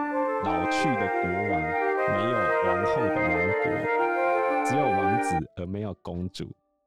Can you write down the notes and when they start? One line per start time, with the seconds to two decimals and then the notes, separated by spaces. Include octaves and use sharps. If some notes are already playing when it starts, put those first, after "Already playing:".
Already playing: D4 A5
0.11 C5
0.27 A4
0.43 D#4 G5
0.62 C5
0.77 G4
0.95 A#4 F5
1.12 F4
1.28 A#4
1.45 D#4
1.62 A#4
1.72 G5
1.79 G4
1.85 F5
1.95 C5 D#5
2.13 F4
2.29 C5
2.47 A#4
2.63 F4
2.80 A#4
2.96 D#4 A5
3.09 G5
3.14 C5
3.22 F5
3.31 A4 D#5
3.47 A#4 D5
3.58 F5
3.65 D#4 D#5
3.81 A#4 F5
3.97 F4 G5
4.15 C5
4.32 A4
4.49 D4
4.65 C5
4.82 G4
4.99 D4
5.16 A#4